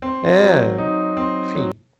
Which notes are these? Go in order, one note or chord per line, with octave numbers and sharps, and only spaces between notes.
C4
F#3
D#4
C4
F#3